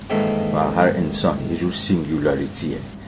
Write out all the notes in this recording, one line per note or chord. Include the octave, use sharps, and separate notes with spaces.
G#2 D#3 E3 A#3 A4 F5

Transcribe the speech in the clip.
و هر انسان یه جور singularity ه